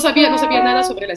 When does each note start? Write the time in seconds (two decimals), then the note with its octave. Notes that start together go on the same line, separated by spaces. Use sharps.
0.16 D#4
0.53 F#4